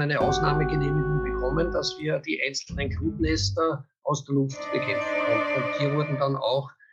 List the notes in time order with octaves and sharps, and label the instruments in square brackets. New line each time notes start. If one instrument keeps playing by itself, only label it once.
[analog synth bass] G#1 [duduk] F#4 [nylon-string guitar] G4 [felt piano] F#5
[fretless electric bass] G#1 D2 F3
E1 G#2
D3 G#3
A1 D2 G#2 C3
G1 G2
[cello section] D4 D#4 C5 D5 D#5